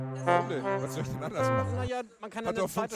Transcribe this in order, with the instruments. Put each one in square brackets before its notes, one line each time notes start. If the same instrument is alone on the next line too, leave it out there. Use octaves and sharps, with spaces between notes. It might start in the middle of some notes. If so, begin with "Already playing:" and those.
Already playing: [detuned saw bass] C3
[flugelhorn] F3
G3
[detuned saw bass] A#2 [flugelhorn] C4
[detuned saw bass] G2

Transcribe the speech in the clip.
Warum denn? Was soll ich denn anders machen? Naja, man kann ja Hat eine zweite.